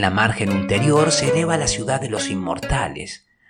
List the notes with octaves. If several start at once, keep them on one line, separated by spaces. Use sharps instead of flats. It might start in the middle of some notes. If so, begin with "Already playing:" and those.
C#4 C5
A#2 D4 F4
D3 C#4 D4
G#2 B4
C#4
C#4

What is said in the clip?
la margen ulterior se eleva la ciudad de los inmortales,